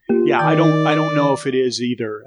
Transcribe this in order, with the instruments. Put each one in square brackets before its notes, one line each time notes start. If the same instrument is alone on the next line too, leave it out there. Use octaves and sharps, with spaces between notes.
[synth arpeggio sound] A#3 G4 [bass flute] F4
[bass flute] D#3 [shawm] D5 [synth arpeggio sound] G5 D6 G6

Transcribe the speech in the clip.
Yeah, I don't I don't know if it is either.